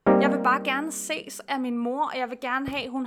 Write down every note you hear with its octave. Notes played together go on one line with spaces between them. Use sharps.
G3 A#3 C4 D#4 G4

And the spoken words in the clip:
Jeg vil bare gerne ses af min mor, og jeg vil gerne have, at hun